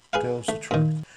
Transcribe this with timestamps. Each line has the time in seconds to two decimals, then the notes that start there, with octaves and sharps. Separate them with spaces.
0.13 G#4 B4 F5
0.48 A3
0.71 A#2 D#3